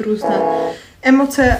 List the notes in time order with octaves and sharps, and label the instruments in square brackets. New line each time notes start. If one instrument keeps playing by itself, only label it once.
[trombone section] B1 E3 A#3 C#4